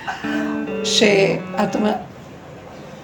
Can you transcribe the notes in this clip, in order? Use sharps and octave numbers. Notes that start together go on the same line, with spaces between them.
A3 D4
G3 A4 C#5
F#3
E3 F#4
F#3
C#5 G5
G3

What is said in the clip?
שאת אומרת,